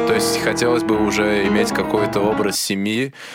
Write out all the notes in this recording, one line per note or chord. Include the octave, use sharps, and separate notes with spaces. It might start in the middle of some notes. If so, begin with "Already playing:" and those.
Already playing: E3 A#3
E1
E3
E3
C#2
E3
C#2 G#3
A#3
C#2 C#4
D#4
A#2 E4
D#4
B1
C#4